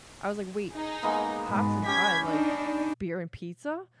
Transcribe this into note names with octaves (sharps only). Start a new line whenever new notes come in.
D#4 G#4
G#3 A#3 B3
G#2 B2 B4
C#4 G4 G#6 B6
D4 D#4